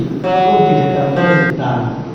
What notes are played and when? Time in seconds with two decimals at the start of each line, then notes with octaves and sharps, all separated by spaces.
0.24 F#3
1.16 F3